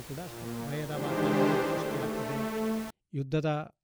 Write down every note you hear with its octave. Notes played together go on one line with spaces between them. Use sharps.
A#2
D#3 E3 G#3 D4 G4 C5
A3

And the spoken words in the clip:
ಕೂಡ ಅಷ್ಟೇ. ಭಯದ ವಾತಾವರಣ ಸೃಷ್ಟಿಯಾಗ್ತದೆ. ಯುದ್ಧದ